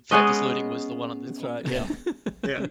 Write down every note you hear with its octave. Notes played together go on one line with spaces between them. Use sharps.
G#3 B3 C#4 D#5